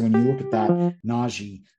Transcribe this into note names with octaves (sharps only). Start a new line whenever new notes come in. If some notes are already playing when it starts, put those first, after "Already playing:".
G4
F4
F3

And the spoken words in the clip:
when you look at that, Najee,